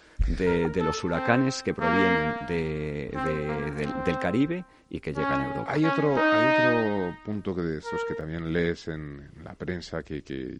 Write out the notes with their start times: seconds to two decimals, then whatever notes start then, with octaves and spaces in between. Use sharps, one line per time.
0.46 A#4
0.80 A4
1.13 C4
1.81 A#3
3.15 C4
3.48 A#3
3.82 C4
5.16 C#4
5.83 C#4
6.17 D#4
7.84 A#4